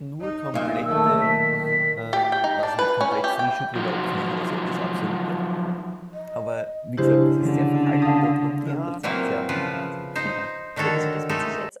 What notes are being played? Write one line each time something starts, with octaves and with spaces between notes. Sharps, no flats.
D#4
B1 A#2 E5
D#3 A3 E6
D#3 B6
B6
G4
G5
D#4
D4
B4
C#4
G3
G4
G5
F3 F#3 D#4 F4 F#4
D#5
C#3 G#3 D4 E4 G4 C5
D3 C#4
F5 A5 D#6
A#2 E3 F#3 A#3 C4
C#3 F3 B4
D#4 C5
D3 D#3 F#4 A4 C#5
G#3 A3 D#4 A4 E5